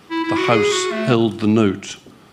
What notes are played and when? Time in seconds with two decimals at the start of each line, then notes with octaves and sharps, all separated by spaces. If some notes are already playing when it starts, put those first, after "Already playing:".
0.11 E4
0.23 E4
0.37 F#4
0.51 G#4
0.72 F#4
0.92 A3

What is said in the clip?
the house held the note